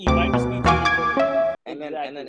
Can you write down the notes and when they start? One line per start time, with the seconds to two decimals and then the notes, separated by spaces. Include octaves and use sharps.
0.07 D2 C3 D6
0.34 B2
0.64 D#2 E3 F#4 F5 G#5 D6
0.85 D6 G#6
1.17 C#4 E5